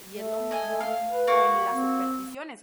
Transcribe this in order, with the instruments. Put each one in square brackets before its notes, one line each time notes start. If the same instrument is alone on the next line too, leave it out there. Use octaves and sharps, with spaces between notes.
[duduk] A3
[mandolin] D#5 G#5
F5
[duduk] B4
[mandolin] A#3 F#4
[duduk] C4